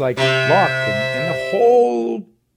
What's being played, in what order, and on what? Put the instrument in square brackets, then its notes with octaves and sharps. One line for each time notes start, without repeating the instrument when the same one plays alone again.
[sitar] C3 [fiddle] E5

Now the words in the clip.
like Locke and, and the whole